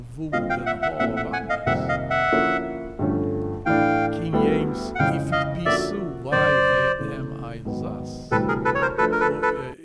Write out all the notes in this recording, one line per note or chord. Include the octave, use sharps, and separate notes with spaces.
D#2 D3 G3 C4 F4 D#5 F5
F5 G5
E5 F#5
E5 F#5
A#2 F3 A3 C4 E4 E5 F#5
E5 F#5
F#5 G#5
D#5 F5
F2 C3 D#3 G3 A#3 E5 F#5
D#5 F5
E5 F#5
D3 F3 A#3 C#4 E4
G2 D3 F3 A3 C#4
A2 E3 A3 D4 F5 G5
D2 D3 G3 B3 E4
F#5
F2 C#3 E3 G#3 F5 G5
D#5 F5
D3 F3 A#3 C#4 F#4 D5 E5
F#2 C#3 F#3 C5 D5
C#3 E3 A3
G#2 D#3 F#3 B3
D2 C3 E3 G3 A4 B4
G#4 A#4
A4 B4
C#5
A#4 C5
F3 A3 D4 A4 B4
A#4
A4 B4
A4 B4